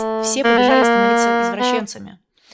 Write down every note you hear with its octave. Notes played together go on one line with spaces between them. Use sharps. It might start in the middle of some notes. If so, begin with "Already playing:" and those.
Already playing: A3
A#3
B3
C4
A#3
B3